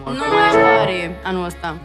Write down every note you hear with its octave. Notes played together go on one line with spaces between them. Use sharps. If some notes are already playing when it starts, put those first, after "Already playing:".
A4
E3 G#4
A2 A4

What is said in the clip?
oricum, Nu mai așa că- apare anul ăsta.